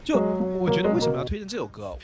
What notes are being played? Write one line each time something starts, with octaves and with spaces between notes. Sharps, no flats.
F#3 G#3
F#3
F#3 A#3
G#3
B2
A#3